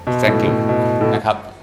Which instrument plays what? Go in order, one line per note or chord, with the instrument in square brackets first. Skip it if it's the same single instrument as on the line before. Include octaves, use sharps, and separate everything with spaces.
[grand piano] B2
A2
A2
B2
A2